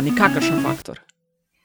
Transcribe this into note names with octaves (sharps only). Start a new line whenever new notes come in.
B3
C#3 C#4
C#3 E4
C#3 C#4
E4